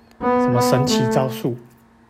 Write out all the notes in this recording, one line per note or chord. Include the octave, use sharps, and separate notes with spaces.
B3
B3
A3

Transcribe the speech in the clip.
什么神奇招数